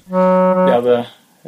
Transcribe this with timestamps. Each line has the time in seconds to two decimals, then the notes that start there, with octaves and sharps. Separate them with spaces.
0.09 F#3
0.54 F#3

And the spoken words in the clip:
the other